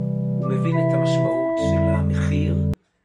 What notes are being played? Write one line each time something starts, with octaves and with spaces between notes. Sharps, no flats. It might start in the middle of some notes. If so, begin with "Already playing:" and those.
Already playing: C3 E3 G3
G3 G4
E4 E5
F2 D3 G3